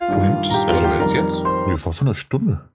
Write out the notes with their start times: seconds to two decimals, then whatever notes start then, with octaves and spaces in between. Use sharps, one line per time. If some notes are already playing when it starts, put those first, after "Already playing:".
Already playing: F4 F5
0.08 G2 D#3 G3
0.50 A#5
0.54 G4 G5
0.69 F4 F5
0.84 G4 G5
0.99 F2 D#3 G3 A#4 A#5
1.45 C5 C6